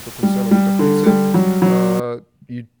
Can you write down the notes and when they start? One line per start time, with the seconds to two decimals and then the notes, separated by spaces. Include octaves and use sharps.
0.23 G3
0.51 G3
0.79 D3
1.06 G3
1.34 F#3
1.62 F#3